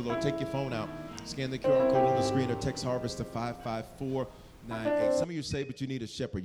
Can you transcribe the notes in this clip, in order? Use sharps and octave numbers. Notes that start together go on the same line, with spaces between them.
E4
C4
E4
G4
G4
E4
D4
C4